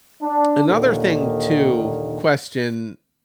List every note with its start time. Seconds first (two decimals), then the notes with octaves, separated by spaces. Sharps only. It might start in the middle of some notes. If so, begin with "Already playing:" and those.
0.21 D4
0.66 D#2 A#2 D3 D#3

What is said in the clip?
another thing too, question: